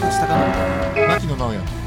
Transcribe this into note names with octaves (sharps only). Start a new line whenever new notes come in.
G4
C2 F#2 C#5
G#4 E5 C#7 D#7